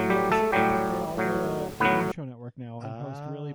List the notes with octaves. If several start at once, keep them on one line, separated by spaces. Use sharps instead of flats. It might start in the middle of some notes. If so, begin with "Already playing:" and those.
Already playing: A2 F#3
G3 G4
A3 A4
A2 F#3 G3 G4
A2 F#3
A2 F#3 B3 B4